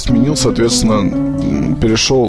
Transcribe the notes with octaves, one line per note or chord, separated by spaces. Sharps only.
C#2 C#4
B2 C4
C#2 B3
B2 B3
C#2 C4
D3 C#4
F#2 C#4
D3 D4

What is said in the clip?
сменил, соответственно, перешел